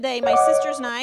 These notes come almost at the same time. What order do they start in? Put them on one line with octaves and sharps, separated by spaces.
C#5 F#5 D#5 D6